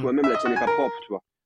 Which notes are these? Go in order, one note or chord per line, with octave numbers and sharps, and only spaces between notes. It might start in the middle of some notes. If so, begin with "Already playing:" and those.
E5
D#5
F#4
G#5
A#4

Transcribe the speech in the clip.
toi-même la tienne n'est pas propre, tu vois.